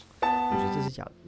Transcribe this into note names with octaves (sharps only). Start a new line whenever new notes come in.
B3 A5
G3